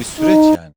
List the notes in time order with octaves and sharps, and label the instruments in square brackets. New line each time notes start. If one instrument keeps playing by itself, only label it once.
[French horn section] D#4